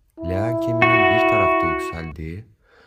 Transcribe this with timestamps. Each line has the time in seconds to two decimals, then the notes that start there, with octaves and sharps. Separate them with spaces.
0.19 E4
0.82 F#4